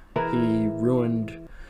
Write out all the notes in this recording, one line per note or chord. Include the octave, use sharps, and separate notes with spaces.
E3 E4 G#4 A#4